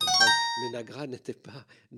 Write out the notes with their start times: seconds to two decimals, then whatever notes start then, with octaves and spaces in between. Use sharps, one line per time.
0.01 D#6
0.07 F#5
0.14 C#6
0.20 G5
0.27 A#5